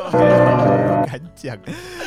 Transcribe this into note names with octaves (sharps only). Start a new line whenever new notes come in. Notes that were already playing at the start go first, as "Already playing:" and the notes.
B1 B4
D5
B2 C5
D5
G1 D#5
G2